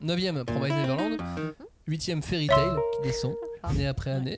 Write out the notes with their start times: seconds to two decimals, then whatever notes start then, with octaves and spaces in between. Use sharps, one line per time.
0.48 A#2
0.70 E4
0.84 C4
0.98 D#4
1.19 F2
1.37 D#3
2.49 C#2 C#5 E5 C6 E6
2.77 A#4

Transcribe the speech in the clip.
9ème Promise Neverland. 8ème Fairy Tail qui descend année après année.